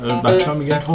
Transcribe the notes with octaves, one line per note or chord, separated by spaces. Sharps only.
F3
F#3
F3
D3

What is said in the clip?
بچه ها میگن که خب